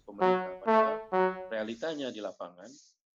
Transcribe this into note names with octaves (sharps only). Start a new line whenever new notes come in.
F#3
A3
F#3